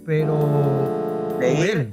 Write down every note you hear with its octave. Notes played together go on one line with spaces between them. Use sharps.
D3 F3 G#3 A3